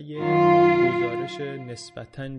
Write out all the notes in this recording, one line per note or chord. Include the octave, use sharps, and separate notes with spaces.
F#2 D#3 F#3 F4